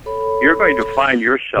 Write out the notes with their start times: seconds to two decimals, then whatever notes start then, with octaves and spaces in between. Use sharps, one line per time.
0.06 A4 C#5 B5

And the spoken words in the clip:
You're going to find yourself.